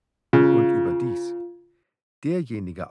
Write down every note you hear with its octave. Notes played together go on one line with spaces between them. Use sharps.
C#3 F4